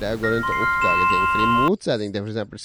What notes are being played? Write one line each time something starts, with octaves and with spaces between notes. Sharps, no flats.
F6 A#6
C6
C7
F6
C6 E7
C6
F7
F6
C6 F7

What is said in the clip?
Det er å gå rundt og oppdage ting. For i motsetning til f.eks.